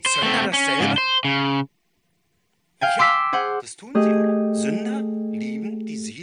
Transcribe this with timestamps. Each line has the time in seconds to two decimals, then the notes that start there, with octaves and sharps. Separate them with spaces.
0.06 C5
0.23 A3 C4
0.53 C#4
0.80 G#2 C#3
0.98 C5
1.25 C#3
2.81 F5 G5 G#5
2.99 C6 D6 E6 B6
3.33 G#4 C5 F#5
3.95 A3 G4 G#4 D#5